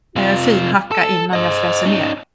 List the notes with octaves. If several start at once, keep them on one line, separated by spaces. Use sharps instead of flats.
C3 F4
A4
C5 D#5
C#4 D#4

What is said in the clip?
eh, finhacka innan jag fräser ner det.